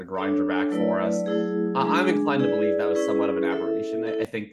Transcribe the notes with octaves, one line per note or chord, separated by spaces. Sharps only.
D4 A4 C#5
F#3 A3 E4 B4 D5
F#3 A3 E4 G#4
G#3 D4 G#4
E4 G#4 B4 D5
C#4 E4 G#4 B4
E4 A4 E5
E4 A4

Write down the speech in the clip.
a grinder back for us? Uh, I'm inclined to believe that was somewhat of an aberration. I, I, think